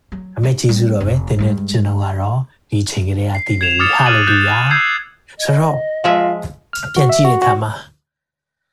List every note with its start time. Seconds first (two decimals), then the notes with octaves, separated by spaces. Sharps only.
0.12 F#3
0.43 E3 D#4
0.69 G3 C4
1.00 F1
1.39 G2 G#3
3.35 C7
3.61 G#6 C7 E7 F7
3.79 D6 D#6 F6 A6 C#7
4.06 D#6 F6 F#6 A6 D#7 F#7
4.27 F#6 G6 A6
4.70 E6 G6 G#6 C7
5.38 D#5
6.04 F3 G#3 F4 E5
6.73 F6
6.96 F#4
7.09 E5
7.25 F#4
7.42 F#4